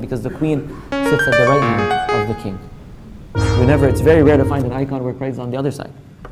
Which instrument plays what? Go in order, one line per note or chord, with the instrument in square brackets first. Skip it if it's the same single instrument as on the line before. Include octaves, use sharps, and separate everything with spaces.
[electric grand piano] C#4
A#4
G6
D5
C#6
A#2
G#4
F#5
G#4
[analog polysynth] C2 F2 G#2 A#4